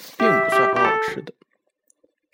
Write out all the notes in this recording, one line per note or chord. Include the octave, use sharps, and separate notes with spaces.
G4 E5
G4
G4
A4